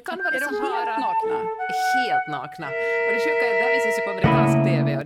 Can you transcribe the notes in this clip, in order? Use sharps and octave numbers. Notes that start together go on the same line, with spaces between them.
G6
G#4
A5
A4
F#5
A#4 E5
C#3 A3 A#3 E4 D#5 F#5